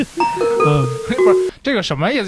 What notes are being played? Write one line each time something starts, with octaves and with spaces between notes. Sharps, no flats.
A#5
A#4
A4
F#4